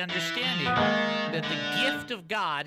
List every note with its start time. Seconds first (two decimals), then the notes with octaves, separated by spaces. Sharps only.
0.10 E3
0.43 F3
0.66 B3
0.77 D#3 G#3 A#3
1.43 D3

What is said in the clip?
understanding that the gift of God